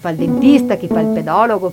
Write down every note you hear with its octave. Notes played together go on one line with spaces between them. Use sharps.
C#4
B3
C#4
B3
A3